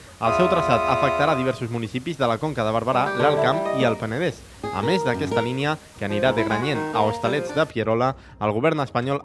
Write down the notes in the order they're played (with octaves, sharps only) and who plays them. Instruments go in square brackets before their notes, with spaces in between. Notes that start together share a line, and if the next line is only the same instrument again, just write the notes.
[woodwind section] E2 F4 E5 D#6
[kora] G3
G4
D3
E4
G3
D#5
A#3
[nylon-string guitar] G#4
A#4
F#2
A#4
[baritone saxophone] F3
G#2
E4
G#3
F#4
D#3
A#3
G3
F3
D4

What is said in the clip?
El seu traçat afectarà diversos municipis de la Conca de Barberà, l'Alt Camp i el Penedès. A més d'aquesta línia, que anirà de Granyent a Hostalets de Pierola, el govern espanyol